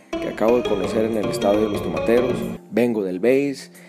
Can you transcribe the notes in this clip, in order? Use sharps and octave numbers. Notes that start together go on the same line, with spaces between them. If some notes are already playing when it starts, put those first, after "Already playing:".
E4
D#4
G#4
G2
A#2
A#4
G#2
F2
C#4
A#2
A#1